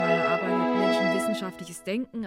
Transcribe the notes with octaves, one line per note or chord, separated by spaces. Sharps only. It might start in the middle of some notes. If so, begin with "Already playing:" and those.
Already playing: B3 G#4 E5
B3 E4 G#4
E5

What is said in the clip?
meiner Arbeit halt Menschen wissenschaftliches Denken,